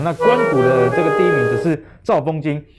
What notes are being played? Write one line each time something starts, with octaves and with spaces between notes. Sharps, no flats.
E2 C#3 E3 B4
A#4
E2 C#3 E3 G4
G4
G2 D#3 G#4
G2 D#3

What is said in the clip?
那关股的这个第一名则是兆丰金。